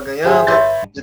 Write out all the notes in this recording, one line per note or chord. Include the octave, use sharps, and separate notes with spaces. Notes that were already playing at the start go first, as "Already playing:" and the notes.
G4 G#4 C5 E5 G#5
B4 C#5 E5 C6 G6 A6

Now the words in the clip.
ganhando, de